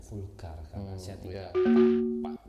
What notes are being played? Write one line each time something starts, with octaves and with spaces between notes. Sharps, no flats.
F#4
A#3
F#4